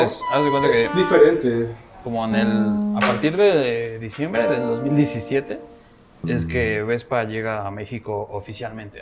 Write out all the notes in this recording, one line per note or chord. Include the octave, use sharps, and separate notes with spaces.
B5
D4
G#3
A#3 D4 D5
E2